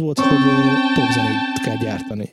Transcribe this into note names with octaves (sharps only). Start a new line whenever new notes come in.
C4 C#4 G5 A5 C#6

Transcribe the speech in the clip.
volt, hogy popzenét kell gyártani.